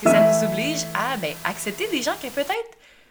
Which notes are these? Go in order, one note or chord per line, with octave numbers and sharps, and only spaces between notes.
E3 A3 E5 E6 D#7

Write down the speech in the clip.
que ça nous oblige à ben, accepter des gens que peut-être.